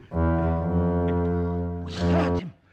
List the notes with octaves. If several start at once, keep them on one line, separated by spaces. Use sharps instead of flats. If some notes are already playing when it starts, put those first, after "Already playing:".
E2
F2
F2